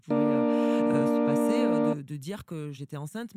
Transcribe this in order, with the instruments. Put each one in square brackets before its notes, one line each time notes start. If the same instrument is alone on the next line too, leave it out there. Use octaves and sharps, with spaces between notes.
[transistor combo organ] A#3 D4